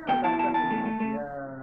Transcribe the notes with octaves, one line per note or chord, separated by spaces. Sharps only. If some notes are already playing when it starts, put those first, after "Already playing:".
B2 G5
E4 A5
B2 A5
E2 A5
A3
A3
A3